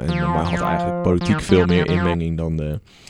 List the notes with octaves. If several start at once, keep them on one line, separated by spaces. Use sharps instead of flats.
F3
F3
F3
D#3
G3
F3
F3
D#3
D#3
F3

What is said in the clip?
En, eh, maar had eigenlijk politiek veel meer inmenging dan de,